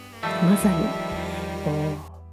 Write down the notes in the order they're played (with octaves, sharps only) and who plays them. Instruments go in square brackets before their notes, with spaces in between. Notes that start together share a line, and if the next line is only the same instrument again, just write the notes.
[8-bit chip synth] D#3 G3 [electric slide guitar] F3 [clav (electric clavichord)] A3 [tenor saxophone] E5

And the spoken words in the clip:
まさにこ